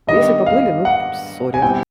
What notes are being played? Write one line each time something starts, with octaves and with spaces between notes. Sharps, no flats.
G2 D#3 G3 B3 D#5
F5
F#5
G#5
B2 G3 C4 E4 G5